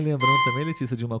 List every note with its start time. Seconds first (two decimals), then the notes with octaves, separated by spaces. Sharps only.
0.21 C6